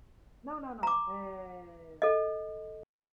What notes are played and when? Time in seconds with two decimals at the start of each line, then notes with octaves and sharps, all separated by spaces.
0.83 A#5 D6
2.02 A4 D#5